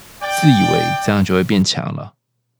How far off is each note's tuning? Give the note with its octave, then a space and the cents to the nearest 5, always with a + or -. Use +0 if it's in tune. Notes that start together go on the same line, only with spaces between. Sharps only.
D5 +15 G5 +5